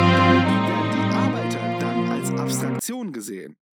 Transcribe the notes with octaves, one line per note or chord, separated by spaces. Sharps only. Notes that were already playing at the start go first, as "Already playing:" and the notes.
Already playing: G2 F3 C4 F4 C5
A2 G3 C4 D#4
A#2 F3 A#3 F4
C3 G3 A#3